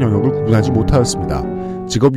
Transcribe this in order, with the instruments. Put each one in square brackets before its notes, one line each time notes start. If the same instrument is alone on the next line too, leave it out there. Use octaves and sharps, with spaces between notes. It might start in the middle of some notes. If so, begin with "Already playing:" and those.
Already playing: [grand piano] G2 D3 G3 A4
G2 D3 G3
F#2 D#3 G3
F#2 D#3 G3 G4
F#4
A#2 F#3 F#4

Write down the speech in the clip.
영역을 구분하지 못하였습니다. 직업